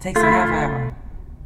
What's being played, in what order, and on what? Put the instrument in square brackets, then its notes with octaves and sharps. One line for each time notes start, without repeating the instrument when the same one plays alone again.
[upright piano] A3 [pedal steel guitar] F4
[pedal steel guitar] E4
F4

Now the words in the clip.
takes a half hour.